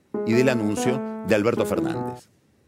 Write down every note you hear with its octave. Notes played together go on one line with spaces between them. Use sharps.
G#3
A3
B3
A3
G#3
E3
B2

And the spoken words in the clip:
y del anuncio de Alberto Fernández.